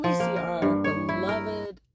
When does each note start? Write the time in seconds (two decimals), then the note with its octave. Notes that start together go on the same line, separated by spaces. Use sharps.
0.04 F3
0.20 A#3
0.36 A#4
0.62 G2
0.84 C#5
1.09 E4
1.29 A#4